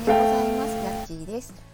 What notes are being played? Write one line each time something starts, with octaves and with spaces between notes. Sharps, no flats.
A3 F5 G5